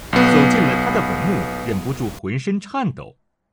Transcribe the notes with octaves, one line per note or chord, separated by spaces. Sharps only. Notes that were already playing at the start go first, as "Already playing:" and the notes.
B1 B3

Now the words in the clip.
走进了他的坟墓，忍不住浑身颤抖。